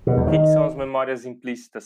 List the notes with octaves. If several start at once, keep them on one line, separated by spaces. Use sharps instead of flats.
B2
E2
D#3